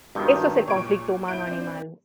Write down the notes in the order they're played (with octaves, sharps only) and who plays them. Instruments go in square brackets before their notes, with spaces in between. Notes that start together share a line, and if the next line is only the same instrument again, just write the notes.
[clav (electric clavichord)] G2 D#3 [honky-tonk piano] F#3 C#6 G6
[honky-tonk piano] A#2 D7 [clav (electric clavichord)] C#5
[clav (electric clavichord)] E4 [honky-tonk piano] G6 D7
[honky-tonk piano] C4 D4